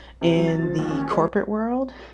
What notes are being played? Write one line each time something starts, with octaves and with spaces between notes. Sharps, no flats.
C3
F#3
A6
F3
D#2
C#4
G#3